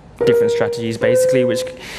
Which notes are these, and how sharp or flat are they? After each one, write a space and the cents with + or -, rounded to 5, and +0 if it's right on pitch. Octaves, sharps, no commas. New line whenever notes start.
A#4 +20
C5 -40